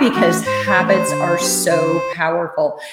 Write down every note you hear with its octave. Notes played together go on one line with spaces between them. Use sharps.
E3 A3 C#4 F#4
G#2 C5
C5
E3 A3 C#4
C5
D3
F#3 B3 D4 G4
D3 C5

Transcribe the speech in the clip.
Because habits are so powerful.